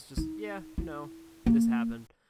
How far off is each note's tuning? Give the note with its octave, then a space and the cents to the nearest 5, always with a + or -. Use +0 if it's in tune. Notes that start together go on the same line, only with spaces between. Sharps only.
D#4 +30
E4 -10
A#3 -20